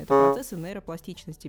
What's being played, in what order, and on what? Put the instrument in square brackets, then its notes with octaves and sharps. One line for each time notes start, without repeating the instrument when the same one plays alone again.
[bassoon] C#3